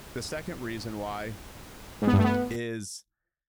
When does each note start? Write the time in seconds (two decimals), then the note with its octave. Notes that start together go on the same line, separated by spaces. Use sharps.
2.02 G#2
2.07 B3
2.13 G2
2.19 A3
2.24 B3